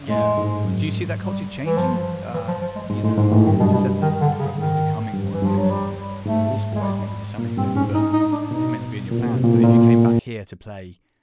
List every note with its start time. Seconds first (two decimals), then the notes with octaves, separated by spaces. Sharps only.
0.08 A2 G#3
0.38 G#2
0.65 F#2
1.21 G3
1.66 E3
1.77 G2 F3
2.34 E3
2.48 F3
2.61 F3
2.75 G#3
2.89 G#2 G#3
3.04 A2 G#3
3.18 G#2 G#3
3.31 A2 E3
3.46 G2 D#3
3.54 F#2
3.60 G2 B2
3.74 B2
4.02 D#3
4.21 D3
4.39 C#3
4.58 G#2 D#3
5.14 G2
5.32 E3
5.42 G2 F3
5.57 F#3
5.70 G3
6.26 G#2 A3
6.75 G#3
6.82 G3
7.38 A#2 A#3
7.57 G2 C4
7.76 G#2 C#4
7.94 A2 D#4
8.13 D#4
8.32 D4
8.51 B2 D#4
9.11 A#2
9.19 B2
9.25 C3
9.44 A#2
9.54 A2
9.63 A#2